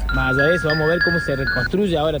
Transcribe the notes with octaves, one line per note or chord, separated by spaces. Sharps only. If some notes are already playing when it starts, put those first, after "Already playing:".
F6
G#6
A6
G#6
F#6